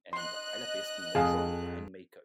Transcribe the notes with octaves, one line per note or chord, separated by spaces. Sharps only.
D#5 C6 F#6
F2 G#4 F5